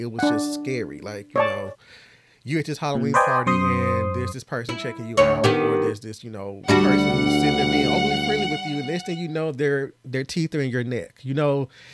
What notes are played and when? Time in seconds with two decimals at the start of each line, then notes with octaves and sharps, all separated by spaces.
0.19 D4 F#5
1.36 C#5 D5 A5
2.95 A#2
3.14 B4 C5 D5 D#5 G5 G#5
3.47 F#2 C5 C6 D#6
4.69 E4
5.17 D2 C#5
5.44 D#3 B3 G4
6.68 D2 G3 D4 F#4 F#5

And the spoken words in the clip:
It was just scary, like you know you at this Halloween party and there's this person checking you out, or there's this, you know, person who's sitting there being overly friendly with you, and next thing you know, their their teeth are in your neck, you know,